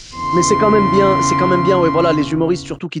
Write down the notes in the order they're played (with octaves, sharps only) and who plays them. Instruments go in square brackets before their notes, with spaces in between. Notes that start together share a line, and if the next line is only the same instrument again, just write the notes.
[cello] E2 C#3 [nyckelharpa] C6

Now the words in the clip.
Mais c'est quand même bien, c'est quand même bien, ouais, voilà, les humoristes surtout qui